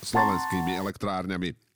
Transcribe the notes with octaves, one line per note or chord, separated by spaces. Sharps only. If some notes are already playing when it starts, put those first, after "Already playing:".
F#5 A5 A#5 C6 C#6 A6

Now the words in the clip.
slovenskými elektrárňami.